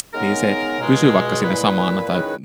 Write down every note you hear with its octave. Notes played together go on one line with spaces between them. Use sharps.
C#3 G#3 B3 D#4 A#4
C#2 B2 G#3
A#2 A#3 E4 B4
D#3 G#3 C#4 E4 B4